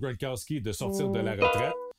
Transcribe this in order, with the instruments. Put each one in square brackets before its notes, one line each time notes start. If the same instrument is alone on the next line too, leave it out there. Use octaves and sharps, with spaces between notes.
[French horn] G3
[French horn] A#4 [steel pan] B4 [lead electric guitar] D#5 F5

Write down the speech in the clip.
Gronkowski de sortir de la retraite.